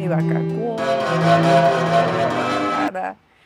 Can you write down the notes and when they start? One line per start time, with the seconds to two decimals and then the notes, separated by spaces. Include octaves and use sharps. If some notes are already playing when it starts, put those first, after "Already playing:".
Already playing: E3
0.20 G3
0.49 C4
0.78 C3 F4
1.00 B2
1.07 E3
1.21 A2
1.36 G3
1.43 C3
1.64 E2 B2
1.86 A2
1.93 B2
2.08 A2
2.22 A3
2.30 G2
2.51 D4